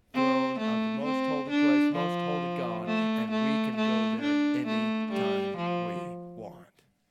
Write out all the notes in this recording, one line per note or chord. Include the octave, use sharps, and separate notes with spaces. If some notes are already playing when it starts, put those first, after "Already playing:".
C4
A3
C4
D4
F3
A3
A3
A3
D4
A3
G3
F3